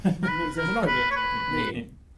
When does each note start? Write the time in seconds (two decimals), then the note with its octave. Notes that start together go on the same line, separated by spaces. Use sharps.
0.23 A#4
0.28 B4
0.57 A#4
0.86 B4
1.11 C#5
1.16 B4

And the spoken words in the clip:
niin, se on sen oikea nimi. Niin. Niin.